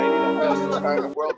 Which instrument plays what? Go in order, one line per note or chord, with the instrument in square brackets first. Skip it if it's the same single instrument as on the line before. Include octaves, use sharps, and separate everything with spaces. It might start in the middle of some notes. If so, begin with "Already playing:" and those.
Already playing: [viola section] G3 C#4 E4 A#4
D3 G3 C#4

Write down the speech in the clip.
I need a fastest guy in the world